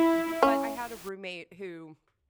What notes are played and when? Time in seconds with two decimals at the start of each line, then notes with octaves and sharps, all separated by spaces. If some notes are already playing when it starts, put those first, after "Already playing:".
Already playing: E4
0.43 C#4